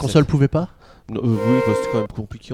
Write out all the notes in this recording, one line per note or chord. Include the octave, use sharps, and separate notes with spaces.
A#4 C5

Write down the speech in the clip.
console pouvait pas? Non, euh, oui, bah, c'était quand même compliqué.